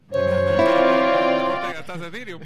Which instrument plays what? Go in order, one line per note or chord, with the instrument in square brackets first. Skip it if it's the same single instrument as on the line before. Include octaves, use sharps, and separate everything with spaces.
[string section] F#2 [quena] C5 [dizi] C#5
[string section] C4 F4 D5 [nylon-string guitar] E4